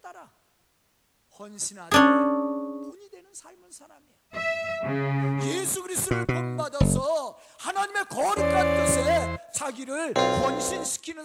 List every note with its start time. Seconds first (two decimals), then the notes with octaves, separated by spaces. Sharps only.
1.91 C#4 D4 G#4
4.35 E5
4.84 C#3
6.11 A#2
6.29 B2
6.80 F#1
8.37 E2 C#4 C5 D5
10.16 B1 C4 F4 F5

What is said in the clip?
따라 헌신하되 본이 되는 삶을 사람이야. 예수 그리스도를 본받아서 하나님의 거룩한 뜻에 자기를 헌신시키는